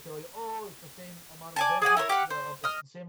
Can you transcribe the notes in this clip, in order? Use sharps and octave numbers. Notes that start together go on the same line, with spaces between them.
D5 G#5 A5
G#4 D5 F#5 G#5
E4 A#4 C5 C#5
G4 F5 F#5
C5
D#5 F6